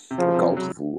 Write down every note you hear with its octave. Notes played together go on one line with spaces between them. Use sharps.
C3
C#3 F3
C3
F#3